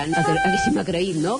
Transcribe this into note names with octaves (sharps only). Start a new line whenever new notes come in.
G5
G#4
G5